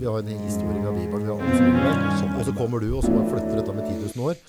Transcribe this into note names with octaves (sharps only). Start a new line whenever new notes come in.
G#2
F2 B2 C4 F4
G2 D#3 C#4
E3 F#3 A3 D4 E4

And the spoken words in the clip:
Vi har en historie, vi har Bibelen, vi har alt som ligger der. Og sånn Og så kommer du, og så bare flytter dette med 10 000 år.